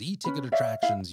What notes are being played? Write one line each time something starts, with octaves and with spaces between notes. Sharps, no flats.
C#4 B4 B5
C#5 D5 E5 F5
E4 E5 F5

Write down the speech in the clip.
e-ticket attractions.